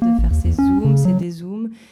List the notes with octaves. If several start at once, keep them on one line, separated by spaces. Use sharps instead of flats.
A#3
A1
D#2
E2
C#4
C#3
F#3